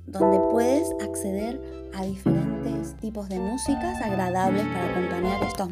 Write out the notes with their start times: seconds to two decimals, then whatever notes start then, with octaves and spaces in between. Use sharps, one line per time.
0.20 E4 G4 B4 E5 A5
2.26 C#3 E3
3.36 A#3 A5
3.66 E1 A#3 D#5 F#5 G5
4.09 B2 E4 F#5 D#6
4.44 E3 G3 A#3 C#4 D4 A4
4.82 F#3 A3 C4 G4 B4 D#5
5.23 G1 F#3 A3 F5 F#5 C6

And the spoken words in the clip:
donde puedes acceder a diferentes tipos de músicas agradables para acompañar estos